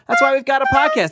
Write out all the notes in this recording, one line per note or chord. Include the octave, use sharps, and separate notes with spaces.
F5
G5
F5
D#5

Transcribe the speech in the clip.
That's why we've got a podcast.